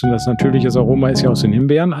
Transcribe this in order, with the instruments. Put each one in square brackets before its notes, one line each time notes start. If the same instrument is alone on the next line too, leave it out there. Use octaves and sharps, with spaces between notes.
[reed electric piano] C#2 F#5
C#3 F3 G#3
C#2
C#3 F3 G#3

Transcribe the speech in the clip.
du, das natürliches Aroma ist ja aus den Himbeeren.